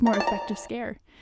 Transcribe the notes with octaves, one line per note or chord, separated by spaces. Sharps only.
A#5
D5
A5
A#5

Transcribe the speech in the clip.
more effective scare.